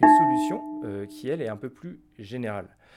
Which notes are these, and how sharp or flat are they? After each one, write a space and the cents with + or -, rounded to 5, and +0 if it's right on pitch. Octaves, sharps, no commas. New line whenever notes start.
D#4 -40 E5 +0